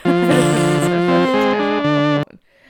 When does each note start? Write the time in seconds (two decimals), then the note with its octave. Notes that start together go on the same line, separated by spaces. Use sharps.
0.05 F3
0.31 D3
0.57 F3
0.82 F3
1.08 C4
1.34 G#3
1.59 D4
1.84 D3